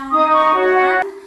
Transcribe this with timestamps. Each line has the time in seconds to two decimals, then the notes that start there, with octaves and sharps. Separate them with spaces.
0.12 D#4 D#6
0.33 C#6
0.54 F#4 C#5 F#5
0.75 F#5